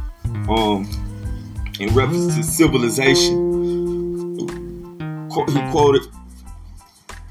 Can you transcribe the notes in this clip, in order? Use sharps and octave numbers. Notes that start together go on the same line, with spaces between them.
A#2
G#2
G#2
F3
D#3
D#3
D#3
F3
D#3
C3
A#2
C3
A#2